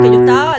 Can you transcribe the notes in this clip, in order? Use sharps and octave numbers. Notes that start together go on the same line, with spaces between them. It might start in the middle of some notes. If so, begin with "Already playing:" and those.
Already playing: B2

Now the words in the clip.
que yo estaba